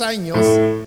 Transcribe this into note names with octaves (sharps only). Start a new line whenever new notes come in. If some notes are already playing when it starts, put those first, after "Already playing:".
A2 A3